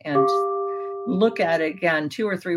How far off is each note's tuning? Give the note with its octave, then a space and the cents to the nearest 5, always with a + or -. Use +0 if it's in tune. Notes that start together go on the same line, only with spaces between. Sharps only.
G4 +15 F5 +0 D6 +0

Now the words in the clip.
and look at it again two or three